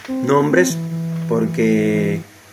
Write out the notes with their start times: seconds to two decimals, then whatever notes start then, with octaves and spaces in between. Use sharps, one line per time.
0.08 C4
0.50 C4
0.70 E3
0.91 E3
1.93 E3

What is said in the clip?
nombres porque